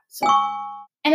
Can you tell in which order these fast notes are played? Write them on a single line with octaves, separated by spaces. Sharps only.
G#5 E6 C#6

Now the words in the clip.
so And